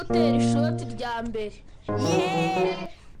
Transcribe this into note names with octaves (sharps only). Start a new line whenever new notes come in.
A#2 A#3
G#2 G#3
E3
F#3
E3
F#3